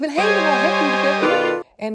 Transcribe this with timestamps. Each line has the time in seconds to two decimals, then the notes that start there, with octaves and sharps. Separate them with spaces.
0.18 G3 C5 C#5 D#5 G#5
1.21 B2 D#3 F4 A4 B4 D5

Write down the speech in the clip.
ben helemaal happy de peppy. En